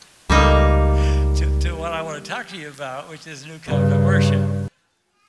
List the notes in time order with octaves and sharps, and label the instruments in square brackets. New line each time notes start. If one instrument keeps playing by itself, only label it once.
[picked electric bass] C#2 [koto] G3 A#3 D#4
[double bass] G2 C#3